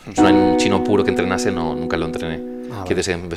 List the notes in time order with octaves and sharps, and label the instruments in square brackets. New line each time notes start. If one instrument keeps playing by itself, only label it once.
[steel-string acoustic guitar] B3 D#4 F#4 F#5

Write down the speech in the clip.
Sea, no hay un chino puro que entrenase, no, nunca lo entrené. Ah, que vale.